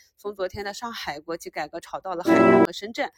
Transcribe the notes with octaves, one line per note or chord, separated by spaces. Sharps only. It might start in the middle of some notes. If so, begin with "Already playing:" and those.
F#2 A#2 G3 E4